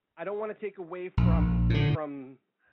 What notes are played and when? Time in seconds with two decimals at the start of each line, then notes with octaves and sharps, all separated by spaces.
1.17 A#1
1.70 A2 D3